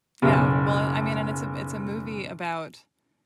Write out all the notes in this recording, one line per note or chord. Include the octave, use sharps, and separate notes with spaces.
F#1 B1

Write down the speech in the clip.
Yeah. Well i mean and it's a it's a movie about